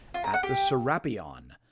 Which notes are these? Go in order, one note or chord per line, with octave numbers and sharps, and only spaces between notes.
F4
A#5
F#5
G4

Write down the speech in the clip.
at the Serapion,